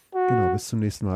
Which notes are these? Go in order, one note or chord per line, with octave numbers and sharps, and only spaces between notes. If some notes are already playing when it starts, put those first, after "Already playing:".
F#4